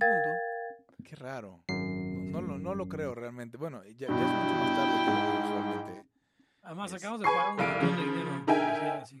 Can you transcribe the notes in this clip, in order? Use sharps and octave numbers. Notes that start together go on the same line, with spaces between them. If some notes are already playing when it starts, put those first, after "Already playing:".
A#4 F5 G5 G#6 A6
G#1 F#2 C7
G2 B2 E4 G5
G#2
B4 G#5 C#6 C7
F1 C2 F5 D7
C#3 F3
D3 D#4 A#4 E5 G5 G#5